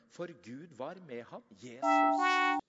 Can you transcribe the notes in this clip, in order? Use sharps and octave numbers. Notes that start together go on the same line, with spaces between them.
D4 E5 G5 A#5
F#4